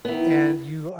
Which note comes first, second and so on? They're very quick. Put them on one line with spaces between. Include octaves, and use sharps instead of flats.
B3 E3 D#3